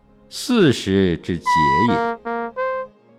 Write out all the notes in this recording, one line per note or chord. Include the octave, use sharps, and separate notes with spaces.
B5
A#3
A#3
C5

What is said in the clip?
四时之节也。